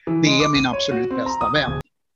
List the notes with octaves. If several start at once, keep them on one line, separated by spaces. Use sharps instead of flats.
E3
G#3
D6
D#7
C#5
F#4
C4
A#5
D#6
G#6
D1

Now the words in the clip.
det är min absolut bästa vän.